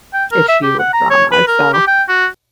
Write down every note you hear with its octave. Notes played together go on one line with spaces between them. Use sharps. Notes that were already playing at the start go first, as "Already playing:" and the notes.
G5
A#4
E5
G4
F#5
A#5
C#5
B4
A#4
G4
G5
F#4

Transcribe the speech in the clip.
issue with drama. So,